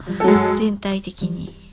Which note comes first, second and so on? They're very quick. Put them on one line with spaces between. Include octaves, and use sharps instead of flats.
A4 F#3 G#3